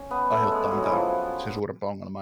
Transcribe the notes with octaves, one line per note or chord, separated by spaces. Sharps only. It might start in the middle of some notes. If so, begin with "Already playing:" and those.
Already playing: C#4
B3
A3
G#3
F#3
E3
F3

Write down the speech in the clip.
aiheuttaa mitään sen suurempaa ongelmaa.